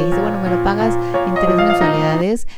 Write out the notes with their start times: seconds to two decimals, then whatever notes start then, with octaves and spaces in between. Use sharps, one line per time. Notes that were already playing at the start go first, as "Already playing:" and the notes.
Already playing: F3 C#5
0.12 A#2
0.46 A#2
0.80 A#2
1.14 A#2 C#5
1.36 D#5
1.47 F3
1.58 F5
1.70 F5
1.81 D#4 D#5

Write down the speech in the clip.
dijiste, bueno, me lo pagas en tres mensualidades,